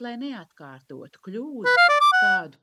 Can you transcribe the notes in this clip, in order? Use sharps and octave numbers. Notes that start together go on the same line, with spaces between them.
B4
F5
D5
D6
F#5